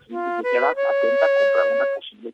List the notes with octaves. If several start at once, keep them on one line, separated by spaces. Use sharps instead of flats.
F4
B4
C#5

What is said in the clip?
siguientes décadas atenta contra una posible